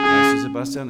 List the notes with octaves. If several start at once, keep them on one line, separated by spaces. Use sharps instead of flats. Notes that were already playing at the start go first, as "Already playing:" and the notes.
Already playing: C#4 G#4